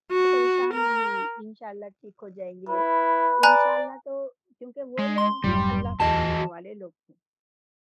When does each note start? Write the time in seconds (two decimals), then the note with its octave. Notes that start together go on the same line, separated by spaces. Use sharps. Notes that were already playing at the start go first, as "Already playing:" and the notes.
0.11 F#4
0.74 A#4
2.69 E4 B4
3.43 D5 G#5 A#5 F#6
4.99 G#3
5.18 C6
5.44 F1 G#2 F#3 G3
6.00 D1 E2 E3 F#4 D#5 A5